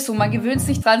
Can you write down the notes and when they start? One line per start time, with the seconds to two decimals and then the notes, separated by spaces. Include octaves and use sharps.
0.18 A#2 D3
0.38 A#3
0.55 F2 A#2 D3 F3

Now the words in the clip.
so, man gewöhnt sich dran,